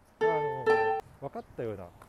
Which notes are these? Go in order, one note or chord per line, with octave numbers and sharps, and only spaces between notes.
A4
A4 G5